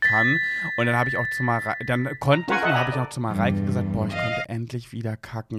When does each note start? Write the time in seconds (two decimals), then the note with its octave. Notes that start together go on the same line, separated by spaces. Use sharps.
0.02 A6 B6
2.32 A#5
2.48 C#4 F4 A#4 F#5 G#5 C#6
2.62 A4 D#5 E5 F#5 A5
2.74 D5 D#5 G5 G#5 A#5 B5
2.92 A4 D5
3.27 E2 G2
4.12 D#5 F5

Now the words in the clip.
kann. Und dann habe ich auch zu Mareike, dann konnte ich, und dann habe ich noch zu Mareike gesagt, boah, ich konnte endlich wieder kacken.